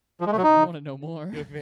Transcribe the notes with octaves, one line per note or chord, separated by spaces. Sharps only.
F3
G#3
A3
F#3
D#4